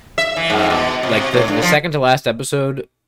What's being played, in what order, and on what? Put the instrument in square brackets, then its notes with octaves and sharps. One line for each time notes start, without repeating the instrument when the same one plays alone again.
[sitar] E5
E3
G#2
B2
C3
C3
A2
G2
F3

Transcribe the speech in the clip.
Yeah. Um, like the the second to last episode,